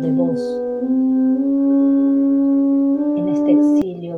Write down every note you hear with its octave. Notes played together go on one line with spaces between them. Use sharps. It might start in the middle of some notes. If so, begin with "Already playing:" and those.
Already playing: C4
B3
C4
C#4
D4
D4